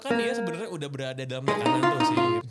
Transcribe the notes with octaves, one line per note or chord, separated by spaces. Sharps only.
A#3
G#3
D#4
F4
D#4
F4